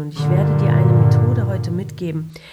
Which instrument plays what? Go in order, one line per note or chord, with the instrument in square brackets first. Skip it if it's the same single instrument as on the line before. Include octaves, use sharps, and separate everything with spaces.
[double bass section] G2 A#2 D3